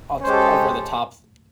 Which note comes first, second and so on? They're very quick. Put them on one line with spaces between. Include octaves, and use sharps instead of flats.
C#4 C5 G#3 G4 A4